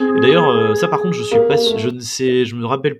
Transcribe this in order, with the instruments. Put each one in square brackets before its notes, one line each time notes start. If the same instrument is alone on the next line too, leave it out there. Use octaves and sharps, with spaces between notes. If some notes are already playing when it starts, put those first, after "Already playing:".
Already playing: [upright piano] C4 [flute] G#4
[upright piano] B3
A#3
A#3
A3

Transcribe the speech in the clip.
Et d'ailleurs, euh, ça par contre, je suis pas, je ne sais, je me rappelle